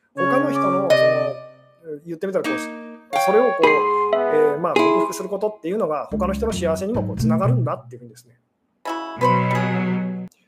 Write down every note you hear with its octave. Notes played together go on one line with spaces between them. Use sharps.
C#3 C#4 C#5
D6
C3 D5 D#5
A#3 D#4
C#5 F5 G5
G#2 G#4 B5 C6 C7
B3 E5
E4 G#4 C6
C#2
F2 F#3
G#2 F#3
B2 A3
B2
C#3 E4 F#4
B2 F#3 B4 C5 B5
G3 G#4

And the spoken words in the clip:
他の人のその言ってみたらこう、それをこう、えー、まあ克服することっていうのが他の人の幸せにもこうつながるんだっていうふうにですね、